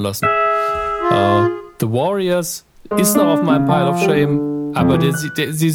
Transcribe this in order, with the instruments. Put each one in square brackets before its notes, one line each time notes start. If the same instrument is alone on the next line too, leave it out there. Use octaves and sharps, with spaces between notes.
[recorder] G#4 [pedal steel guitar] E5
[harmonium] F4
[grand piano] G#3
D4
C#3
F3
G3
D3
F2
E3
F#6